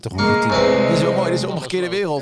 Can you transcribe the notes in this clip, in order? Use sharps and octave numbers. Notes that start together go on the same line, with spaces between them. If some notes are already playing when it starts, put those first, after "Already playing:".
G#3 A#3 C#6
C2 C4 B4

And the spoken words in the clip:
hebben toch een goed team? Dit is wel mooi, dit is de omgekeerde wereld.